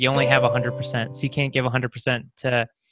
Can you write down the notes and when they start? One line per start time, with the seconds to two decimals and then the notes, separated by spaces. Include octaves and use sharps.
0.13 C3 D4 B4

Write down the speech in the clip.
You only have hundred percent, so you can't give hundred percent to